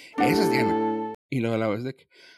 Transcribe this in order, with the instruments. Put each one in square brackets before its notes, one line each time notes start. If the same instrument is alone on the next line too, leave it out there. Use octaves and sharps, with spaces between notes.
[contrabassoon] A2 [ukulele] D4 F#5 [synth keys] G4 [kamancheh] A4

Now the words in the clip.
esa es Diana. Y luego a la vez de que,